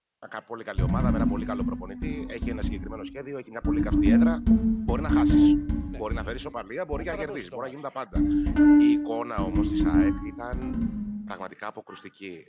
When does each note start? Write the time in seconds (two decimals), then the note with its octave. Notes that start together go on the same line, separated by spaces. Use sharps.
0.78 C3
0.89 F#3
1.00 G3
1.09 C#4
1.20 B3
1.60 B3
2.02 C4
2.42 C4
2.63 C#4
3.64 D4
3.79 D#4
3.92 D4
4.05 A#3
4.47 A3
4.89 C#4
5.09 D4
5.29 D4
5.69 C#4
6.11 C#4
6.93 C4
8.15 D4
8.46 C#4
8.56 D4
9.38 D#4
9.55 D#4
9.80 D4
9.94 D4
10.00 C#4
10.53 C#4
10.62 C4
10.73 A3
10.81 G#3